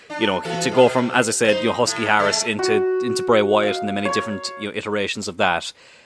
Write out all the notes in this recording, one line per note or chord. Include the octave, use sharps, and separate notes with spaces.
D4
E3 F#4 A4
B2
D#4 C5
A2
D3 G#3 A3
F#4
F5
C#5